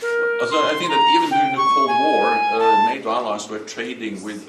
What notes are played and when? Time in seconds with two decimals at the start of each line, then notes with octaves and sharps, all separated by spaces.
0.02 A#4
0.51 C6
0.89 A#5
1.31 G5
1.57 C#6
1.88 G#5
2.60 A5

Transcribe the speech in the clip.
So I think that even during the Cold War, uh, NATO allies were trading with